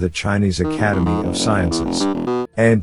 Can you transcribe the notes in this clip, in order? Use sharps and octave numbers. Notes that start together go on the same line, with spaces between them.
D#3
D#2
C2
G#2
F#1
F#1
F#1
E2
F1
G2
E1
B2